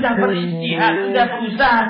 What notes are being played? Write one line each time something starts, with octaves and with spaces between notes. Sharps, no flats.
G3
F3
E3
E3
G3